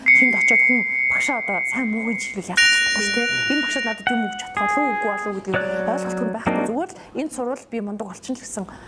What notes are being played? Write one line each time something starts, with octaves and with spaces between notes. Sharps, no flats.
C7 C#7
F#6 A#6 D7 F7
F#5
G#4
F#3 C#5 D5 F#6
F#3 A#3 C4 D4 D#4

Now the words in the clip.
тэнд очиод хүн багшаа одоо сайн муугийн жишрэл ялгаж чадахгүй шүү дээ. Энэ багшаад надад юм өгч чадах болов уу үгүй болов уу гэдгийг ойлголт хүн байхгүй. Зүгээр л энэ сурвал би мундаг олчин л гэсэн